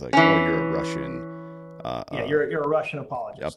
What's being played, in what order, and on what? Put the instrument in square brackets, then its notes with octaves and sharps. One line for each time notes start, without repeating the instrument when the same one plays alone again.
[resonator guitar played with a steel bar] E3 C#4